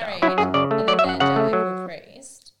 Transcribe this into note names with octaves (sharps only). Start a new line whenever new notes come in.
F#3 E4
F#2 G#4
C#3 D5
A3
F#3 D5
E5
F#2 F#5
C#3 F#5
A3
F#3